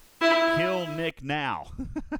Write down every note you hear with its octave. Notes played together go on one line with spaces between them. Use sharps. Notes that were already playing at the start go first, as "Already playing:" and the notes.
E4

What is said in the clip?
Kill Nick now.